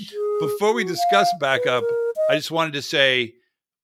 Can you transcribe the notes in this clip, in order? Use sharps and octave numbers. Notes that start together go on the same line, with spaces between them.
G#4
F#4
F5
B4
A#4
D#5